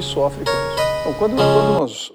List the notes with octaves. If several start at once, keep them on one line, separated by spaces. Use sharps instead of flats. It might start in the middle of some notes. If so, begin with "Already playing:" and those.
Already playing: C#3
A#4 C#5
B4 D#5
C#3 F3 G#3 C#4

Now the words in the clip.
sofre com isso. Então, quando, quando nós